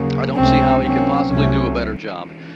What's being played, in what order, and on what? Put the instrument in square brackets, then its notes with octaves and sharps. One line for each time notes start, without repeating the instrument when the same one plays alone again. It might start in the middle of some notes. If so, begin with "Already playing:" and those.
Already playing: [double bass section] D#2 C#3 F#3 A#3
[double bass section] C#2 C3 F3 A3 C#4 [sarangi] C4
[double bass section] C3 F#3 A#3 C#4 [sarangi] C4
[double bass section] C2 C3 F#3 A3 [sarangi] C#4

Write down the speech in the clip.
I don't see how he could possibly do a better job.